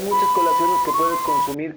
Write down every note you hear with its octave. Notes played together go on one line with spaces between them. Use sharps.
B5
C6
C#6
C6
B5